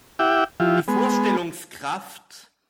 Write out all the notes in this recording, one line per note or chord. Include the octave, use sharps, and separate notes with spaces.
E4 G4 E5 F#5 G5 D6
F3 E4 F4 G4
G#3 B3